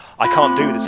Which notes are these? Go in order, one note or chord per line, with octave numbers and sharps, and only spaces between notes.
F4 B5
C4
A3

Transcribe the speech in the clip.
"I can't do this